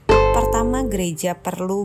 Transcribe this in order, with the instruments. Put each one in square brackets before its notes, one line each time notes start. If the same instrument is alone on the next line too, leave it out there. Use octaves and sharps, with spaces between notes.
[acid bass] G1 [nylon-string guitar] A4 C5